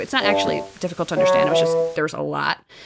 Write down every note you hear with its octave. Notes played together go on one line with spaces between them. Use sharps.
G2
F#3
E3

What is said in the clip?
It's not actually difficult to understand. It was just there's a lot.